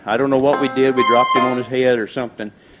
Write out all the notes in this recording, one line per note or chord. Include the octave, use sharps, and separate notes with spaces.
C4
C6
F4 A#4 D#5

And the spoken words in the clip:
I don't know what we did. We dropped him on his head or something.